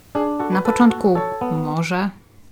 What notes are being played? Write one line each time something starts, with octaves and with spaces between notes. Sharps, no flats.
D4 G#4
F#4 A4
B4
A4 B4
F#4
A4 C#5
B3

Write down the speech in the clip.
Na początku może,